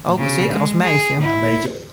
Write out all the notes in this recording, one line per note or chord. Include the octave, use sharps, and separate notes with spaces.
C#3
G#3
G#4
E4